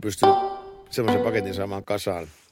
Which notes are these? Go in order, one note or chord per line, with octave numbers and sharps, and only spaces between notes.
G4
B3